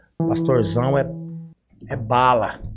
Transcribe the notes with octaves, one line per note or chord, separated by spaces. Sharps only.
E3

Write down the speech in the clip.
Pastorzão é, é bala.